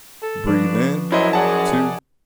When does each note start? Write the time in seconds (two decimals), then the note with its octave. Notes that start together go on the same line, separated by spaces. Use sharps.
0.22 A4
0.47 F3 C#4 D4 B4
1.12 F#2 E4 C5 D#5
1.33 G#4 D5 F#5 A5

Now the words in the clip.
Breathe in, two,